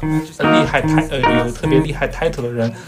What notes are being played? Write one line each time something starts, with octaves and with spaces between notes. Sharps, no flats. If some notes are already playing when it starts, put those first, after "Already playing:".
D#3
A#3 D#4 F#4 A#4
D#3
A#3 D#4 F#4 A#4
D#3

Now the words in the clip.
呃，厉害太呃有特别厉害 title 的人，